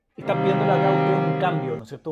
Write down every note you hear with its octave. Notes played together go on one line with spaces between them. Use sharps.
C3 D#3 F#3 G3 A#3 C4